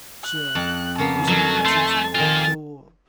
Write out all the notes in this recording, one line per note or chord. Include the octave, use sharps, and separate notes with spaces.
F#6
F2 A5
C#3 A#3 B3 A5
F#3 D#4 A4 F5
A3 C5 C6
F2 D#3 A#3 F4 G#5